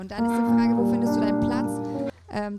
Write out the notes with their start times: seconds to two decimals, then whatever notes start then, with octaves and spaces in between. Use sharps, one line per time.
0.18 A#3
0.47 A#2
0.77 G3
1.06 D4
1.36 A#2
1.65 A#3
1.94 C#4